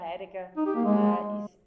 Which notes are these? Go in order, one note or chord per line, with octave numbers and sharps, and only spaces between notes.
D#4
G4
A#3
G#3